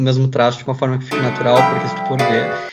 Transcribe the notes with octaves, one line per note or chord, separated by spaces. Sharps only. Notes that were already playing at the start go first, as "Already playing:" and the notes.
F#3 G#3 A3 D#4
F3 G3 A#4 E5 G5 A#5
F#4 G#4 B4 D5 E5 F5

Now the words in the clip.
mesmo traço de uma forma que fique natural, porque se tu for ver,